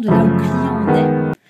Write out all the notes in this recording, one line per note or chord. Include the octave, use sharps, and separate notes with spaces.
F#2 C#3 F3 A3
D#3 G#3 B3